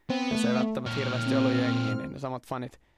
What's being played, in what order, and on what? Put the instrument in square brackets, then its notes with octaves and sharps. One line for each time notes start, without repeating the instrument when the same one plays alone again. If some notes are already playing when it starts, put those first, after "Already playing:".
[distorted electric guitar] B3 [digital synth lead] C4
[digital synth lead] A3
[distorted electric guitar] A#2 C#5 [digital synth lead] F6
[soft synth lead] C4